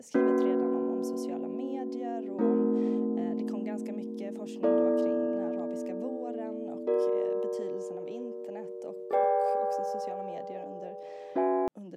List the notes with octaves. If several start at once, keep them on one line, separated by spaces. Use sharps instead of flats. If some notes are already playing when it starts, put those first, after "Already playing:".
A#3 C#4 F#4 B4
A3 C4 D#4 F#4 A#4
B3 E4 A4 D5
F#4 A#4 D5
G#4 B4 D5 G5
C#4 F#4 B4 E5 G#5